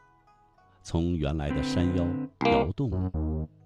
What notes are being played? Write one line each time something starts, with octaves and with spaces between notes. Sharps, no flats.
D3 C4 B4
C2 A#3
F#2
D#2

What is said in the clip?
从原来的山腰窑洞。